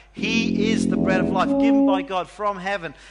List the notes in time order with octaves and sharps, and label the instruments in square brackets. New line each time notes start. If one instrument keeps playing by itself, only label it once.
[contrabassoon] F1
[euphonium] E2
C#4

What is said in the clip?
He is the bread of life given by God from heaven.